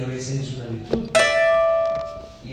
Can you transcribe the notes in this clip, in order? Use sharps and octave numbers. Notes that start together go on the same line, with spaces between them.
D5 E5